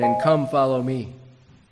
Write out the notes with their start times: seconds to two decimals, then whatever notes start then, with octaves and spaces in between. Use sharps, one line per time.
0.02 C5 D#5 G#5
0.22 E5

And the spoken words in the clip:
and come follow me.